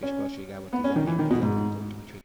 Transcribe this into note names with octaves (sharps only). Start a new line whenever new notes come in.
C#4
B3
C#4
D#3
E3
D#3
B2
G#2